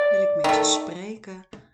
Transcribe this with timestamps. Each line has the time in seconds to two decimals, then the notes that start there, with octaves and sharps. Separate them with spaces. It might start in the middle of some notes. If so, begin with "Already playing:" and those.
Already playing: D5
0.44 D#3 A3